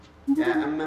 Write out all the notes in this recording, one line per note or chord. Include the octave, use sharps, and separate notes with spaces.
C#4
D#4
F4
D#4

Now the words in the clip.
أما